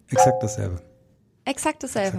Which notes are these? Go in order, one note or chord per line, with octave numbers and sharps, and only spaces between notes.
C5 F#5 G#5